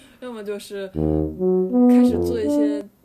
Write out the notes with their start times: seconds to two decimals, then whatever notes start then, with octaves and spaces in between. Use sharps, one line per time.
0.95 D#2
1.38 F#3
1.70 B3
2.08 F2
2.43 D4